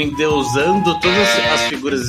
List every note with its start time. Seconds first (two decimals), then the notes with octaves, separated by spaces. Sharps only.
0.14 B5
0.30 G#5
1.04 A#2 A#3 D5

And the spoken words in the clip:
endeusando todas as figuras